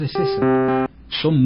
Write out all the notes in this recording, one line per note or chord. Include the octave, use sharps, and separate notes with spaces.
G4
C3
C4